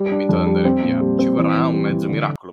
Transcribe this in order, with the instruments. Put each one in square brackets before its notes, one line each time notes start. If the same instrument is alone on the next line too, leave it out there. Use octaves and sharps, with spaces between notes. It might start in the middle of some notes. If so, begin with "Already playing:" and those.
Already playing: [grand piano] G3
D4
F2
G3
C4
A#2
G3
C4
E3
E3
G3
E3
D3